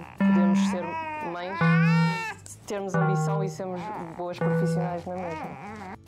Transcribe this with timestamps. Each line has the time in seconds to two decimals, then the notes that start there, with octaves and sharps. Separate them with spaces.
0.21 G3
1.61 E3
2.94 E3
3.01 D#3
4.41 E3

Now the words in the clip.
podermos ser mães termos ambição e sermos boas profissionais na mesma.